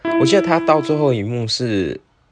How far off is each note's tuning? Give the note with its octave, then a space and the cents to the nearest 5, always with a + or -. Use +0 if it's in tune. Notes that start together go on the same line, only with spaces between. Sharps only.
E4 +10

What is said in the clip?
我记得他到最后一幕是